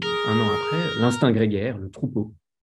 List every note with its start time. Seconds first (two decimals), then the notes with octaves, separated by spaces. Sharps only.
0.02 G#4 A#4